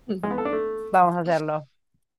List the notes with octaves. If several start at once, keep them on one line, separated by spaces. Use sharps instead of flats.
G#3
B3
A4
D4
A3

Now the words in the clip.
Vamos a hacerlo.